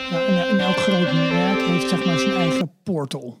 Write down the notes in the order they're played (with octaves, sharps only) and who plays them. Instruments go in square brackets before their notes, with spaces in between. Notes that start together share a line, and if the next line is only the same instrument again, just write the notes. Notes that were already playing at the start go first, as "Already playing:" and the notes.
Already playing: [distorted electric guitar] C4
[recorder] C5
[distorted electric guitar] D4
[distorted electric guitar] C4 [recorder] D5
[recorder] A4
G4
[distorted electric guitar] C4